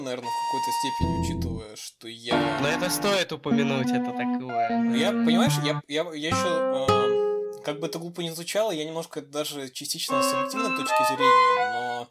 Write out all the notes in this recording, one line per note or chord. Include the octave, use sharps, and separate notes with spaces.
A#5
E1 F2 E3
G1 E2 D3 F4 A5
A#3
B3
F5
A#3
D3
C4
G#4
C4 C#5
C4 E6
D#5 A5
B4 C6
F#5